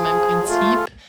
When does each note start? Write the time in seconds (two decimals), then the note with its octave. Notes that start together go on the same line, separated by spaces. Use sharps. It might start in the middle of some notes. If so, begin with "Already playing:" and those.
Already playing: F3 G#4
0.48 A3 F4